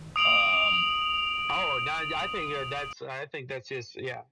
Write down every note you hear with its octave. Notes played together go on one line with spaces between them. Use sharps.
D#6 D7 F7 F#7